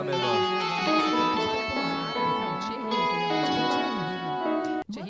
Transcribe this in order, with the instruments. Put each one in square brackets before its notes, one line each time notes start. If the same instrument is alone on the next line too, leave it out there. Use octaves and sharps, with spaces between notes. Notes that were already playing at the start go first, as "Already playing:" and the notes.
Already playing: [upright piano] F#4
[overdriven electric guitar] A4
[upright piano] F#4 [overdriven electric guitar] G#4
[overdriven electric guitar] A4
G#4
F#4
[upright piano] D#4 [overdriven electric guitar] G#4
[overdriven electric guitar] A4
[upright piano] B3
[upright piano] A3 [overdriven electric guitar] A4
[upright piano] C#4
B3
A3
[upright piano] B3 [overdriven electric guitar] G#4
[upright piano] D#4 [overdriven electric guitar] F#4
[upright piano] C#4
B3
C#4
E4
D#4